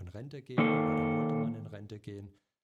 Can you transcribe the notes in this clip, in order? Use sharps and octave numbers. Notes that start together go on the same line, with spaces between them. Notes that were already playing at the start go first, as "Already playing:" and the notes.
D#3 A#3 A4